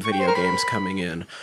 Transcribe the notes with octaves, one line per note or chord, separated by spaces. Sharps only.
C#6
G5
C5
A#4
B5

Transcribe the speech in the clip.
video games coming in